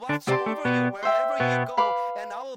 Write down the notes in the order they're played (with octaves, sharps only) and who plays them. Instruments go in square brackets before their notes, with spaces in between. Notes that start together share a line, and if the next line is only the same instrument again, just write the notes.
[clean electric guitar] D3 D4
[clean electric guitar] C3 C4 [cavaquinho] G4 D5 A5 C6
[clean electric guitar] A3
B2 B3
[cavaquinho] C5 E5 G5
[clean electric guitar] B2 B3
[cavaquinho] B4 F5 B5 D6